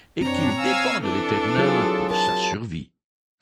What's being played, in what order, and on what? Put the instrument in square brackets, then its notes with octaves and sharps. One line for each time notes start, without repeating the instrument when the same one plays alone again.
[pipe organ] F#2 D4 [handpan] C4 [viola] C#5 A#5
[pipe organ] F5 G#5 E6
[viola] E3 D4 [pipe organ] A4
[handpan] F#3 F4 G#4
[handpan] A#4 [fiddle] A5